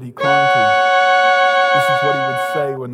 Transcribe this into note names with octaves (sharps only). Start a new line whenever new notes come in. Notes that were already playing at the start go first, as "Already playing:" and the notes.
C#5 F#5